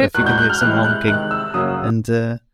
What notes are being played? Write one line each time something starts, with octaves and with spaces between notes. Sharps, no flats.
E2 B2 G#3 F#6
G6
F#6
F6
C3 E3 G#3 F#6
F#6
C3 D#3 G#3 F#6
E6
F#2 C#3 F#3 A#3 D#6